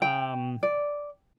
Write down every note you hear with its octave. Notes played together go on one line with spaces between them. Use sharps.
G5
D5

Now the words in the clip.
Um,